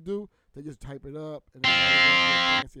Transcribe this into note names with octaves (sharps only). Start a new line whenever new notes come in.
C4 F4